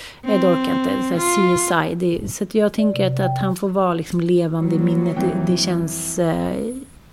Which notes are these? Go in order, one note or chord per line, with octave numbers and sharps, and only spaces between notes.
C4
F4
D5
C3
G5
F#3 G3 A#3
F2 E3 G5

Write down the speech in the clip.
jag orkar inte. Så CSI. Det, så jag tänker att, att han får vara liksom levande i minnet. Det, det, känns, eh,